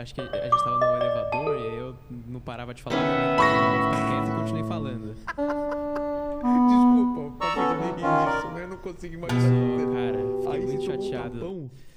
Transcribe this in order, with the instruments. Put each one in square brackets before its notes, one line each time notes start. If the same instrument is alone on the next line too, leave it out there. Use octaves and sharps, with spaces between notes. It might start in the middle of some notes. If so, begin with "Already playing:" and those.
[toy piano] C#5
D5
D6
D#5
D5
A5
A4
[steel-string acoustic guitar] D#3 B3 C#4 [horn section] B4 E5
[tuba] A2 [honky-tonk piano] B5 C#6 A#6
[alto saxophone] D4
[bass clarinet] B3
[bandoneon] D5 A#5 C#6 E6
B3 C#4 A4
E3 F#3
D#3 C#4 F4
A#4 D5
[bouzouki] B2 [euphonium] G4